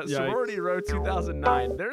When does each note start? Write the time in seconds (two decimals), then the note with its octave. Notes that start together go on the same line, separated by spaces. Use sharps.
0.04 G#4
0.88 D2
1.46 B3 G4 B4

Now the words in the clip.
Yikes. Sorority Row 2009. There